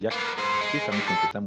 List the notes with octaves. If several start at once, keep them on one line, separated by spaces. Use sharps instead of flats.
A#3 B3
G#4 C5
G#3
G#2 G3
A4